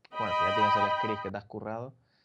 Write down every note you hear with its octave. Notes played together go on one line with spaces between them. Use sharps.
D#5 G5 B5